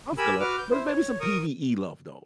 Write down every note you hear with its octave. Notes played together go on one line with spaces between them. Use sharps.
G4 A#4 G#5 B5 E6
F#4 B4 D6 F6
G6
E4 C5
C#5
A#4 C#6 D#6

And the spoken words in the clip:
I feel it, but it's maybe some PVE love though.